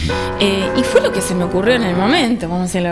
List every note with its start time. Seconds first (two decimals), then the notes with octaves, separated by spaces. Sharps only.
0.09 F#2 B4
0.35 F#3 A3
0.61 F#2 C5
0.75 C5
0.87 F#3 A3 B4
1.13 E2 B4
1.40 B2 G3
1.66 E2 E4
1.92 B2 G3
2.01 G4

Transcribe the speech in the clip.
Eh, y fue lo que se me ocurrió en el momento, vamos a decir la